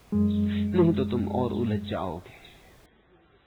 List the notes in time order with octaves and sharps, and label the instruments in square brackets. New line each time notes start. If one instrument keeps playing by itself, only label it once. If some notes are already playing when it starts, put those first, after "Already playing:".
[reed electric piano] F#2 G#3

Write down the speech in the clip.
नहीं तो तुम और उलझ जाओगे।